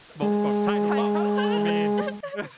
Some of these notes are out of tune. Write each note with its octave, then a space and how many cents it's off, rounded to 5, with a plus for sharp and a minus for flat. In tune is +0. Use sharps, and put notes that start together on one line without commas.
G#3 -10